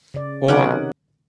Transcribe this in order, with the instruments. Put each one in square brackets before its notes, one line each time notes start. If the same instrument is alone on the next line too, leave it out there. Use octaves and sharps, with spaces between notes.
[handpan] C#3 D5
[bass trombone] B1 [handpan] C3 D#3 D#4 [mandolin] C#4 F#5 D6